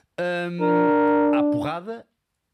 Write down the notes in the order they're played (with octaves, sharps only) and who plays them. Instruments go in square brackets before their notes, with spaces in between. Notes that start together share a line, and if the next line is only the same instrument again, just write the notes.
[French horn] D4 [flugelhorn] A#4